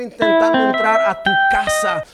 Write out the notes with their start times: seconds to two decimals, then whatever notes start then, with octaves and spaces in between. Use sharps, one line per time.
0.22 E4
0.54 C4
0.74 E5
1.26 G5
1.67 D#5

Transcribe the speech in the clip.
intentando entrar a tu casa.